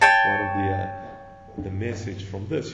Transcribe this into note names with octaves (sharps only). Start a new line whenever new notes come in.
C#5 G5 A5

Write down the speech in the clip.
one of the uh, the message from this.